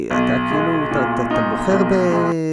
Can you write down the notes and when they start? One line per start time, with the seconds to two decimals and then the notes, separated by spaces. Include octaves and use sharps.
0.11 B1
0.51 G#3
0.91 A#2
1.31 D#4
1.71 B1
2.11 G#3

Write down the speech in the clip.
אתה כאילו, אתה, אתה, אתה בוחר ב...